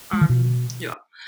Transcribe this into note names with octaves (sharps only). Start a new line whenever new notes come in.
G#3
D#3
B2